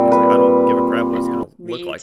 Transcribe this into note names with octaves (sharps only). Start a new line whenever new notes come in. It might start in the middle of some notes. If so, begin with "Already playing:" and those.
Already playing: A#2 G3 C4
B4